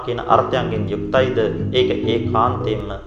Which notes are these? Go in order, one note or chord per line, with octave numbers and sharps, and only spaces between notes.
B4
G#1 F#4 A4
E3
G#1
G#2
G#1
E3
G#1
G#2
G#4
B2 F#4 A4
B1
F#4 A4
B1
G#4 B4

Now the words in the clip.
කියන අර්ථයන්ගෙන් යුක්තයිද ඒක ඒකාන්තයෙන්ම